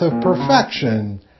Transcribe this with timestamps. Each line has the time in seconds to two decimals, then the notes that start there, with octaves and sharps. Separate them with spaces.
0.11 A#2
0.23 B2
0.40 C#3